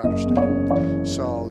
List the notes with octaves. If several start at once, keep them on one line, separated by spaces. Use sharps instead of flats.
F#1 D#5
E2
C#5
C#3
E3 C#5